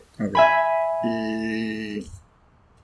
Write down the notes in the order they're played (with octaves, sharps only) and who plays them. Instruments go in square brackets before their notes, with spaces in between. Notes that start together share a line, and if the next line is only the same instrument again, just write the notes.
[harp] E5 G#5 B5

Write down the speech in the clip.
güey. Ok. Y.